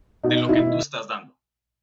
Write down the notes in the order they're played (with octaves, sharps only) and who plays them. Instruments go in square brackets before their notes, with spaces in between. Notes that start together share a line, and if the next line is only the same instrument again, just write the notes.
[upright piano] B2 D#4
B2 E4